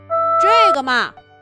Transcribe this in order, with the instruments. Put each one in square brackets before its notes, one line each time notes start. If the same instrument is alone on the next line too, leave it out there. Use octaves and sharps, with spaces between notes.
[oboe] E5